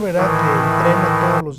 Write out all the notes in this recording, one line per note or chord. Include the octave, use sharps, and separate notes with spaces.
A2 D#3 E3